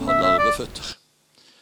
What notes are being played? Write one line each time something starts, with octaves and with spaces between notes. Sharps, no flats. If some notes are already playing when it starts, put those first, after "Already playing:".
Already playing: B2 A3 C#4
E5
E5
D5